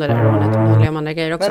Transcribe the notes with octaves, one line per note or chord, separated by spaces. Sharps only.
A#2
A2
G#2
A2